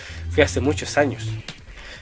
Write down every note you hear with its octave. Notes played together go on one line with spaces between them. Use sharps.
E2
F2
F#2
F2
F#2
A#2
A2
A2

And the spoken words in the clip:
Fui hace muchos años.